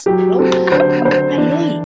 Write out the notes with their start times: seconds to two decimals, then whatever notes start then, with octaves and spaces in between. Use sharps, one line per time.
0.06 F#3 G4
0.39 C4 A4
0.72 D3 C5
1.05 D3 C5
1.37 E3 D4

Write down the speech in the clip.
Just, no, um, ai oi.